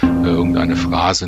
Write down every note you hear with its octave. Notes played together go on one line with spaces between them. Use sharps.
D1 E2 C4